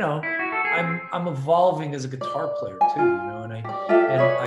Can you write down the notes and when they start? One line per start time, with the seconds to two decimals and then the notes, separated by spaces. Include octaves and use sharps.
0.23 E4
0.39 F#4
0.52 A4
0.65 G#4
0.77 C4
2.21 D5
2.81 G#5
2.98 F4
3.64 G4 D5
3.89 F4 G4 A4 E5
4.18 G#4 B4 C#5 D5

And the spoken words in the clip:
know, I'm I'm evolving as a guitar player too, you know, and I and I